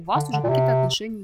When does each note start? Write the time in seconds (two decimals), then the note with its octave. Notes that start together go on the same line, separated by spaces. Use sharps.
0.15 D3
0.33 D3
0.44 A#2
0.49 C3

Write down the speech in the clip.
вас уже какие-то отношения